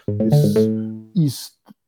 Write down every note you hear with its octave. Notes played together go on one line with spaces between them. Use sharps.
G#2
A2
D3
G#2
A2